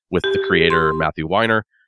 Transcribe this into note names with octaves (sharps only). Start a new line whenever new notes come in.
G4
C6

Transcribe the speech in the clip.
with the creator, Matthew Weiner.